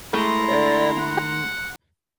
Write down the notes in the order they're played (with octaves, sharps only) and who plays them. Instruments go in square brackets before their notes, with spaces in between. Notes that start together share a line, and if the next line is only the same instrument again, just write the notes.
[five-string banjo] G#3 A3 [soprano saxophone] E4 [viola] A#5 C6
[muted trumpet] F#5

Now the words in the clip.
Um,